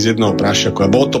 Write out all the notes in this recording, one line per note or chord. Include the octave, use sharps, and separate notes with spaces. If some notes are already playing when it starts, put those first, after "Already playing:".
Already playing: F#3 C4 D#4 G#4 C5
D#3 A3 C4 F#4 C#5
D#3 A3 C4 F#4 C#5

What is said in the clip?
z jedného prašiaku a bol to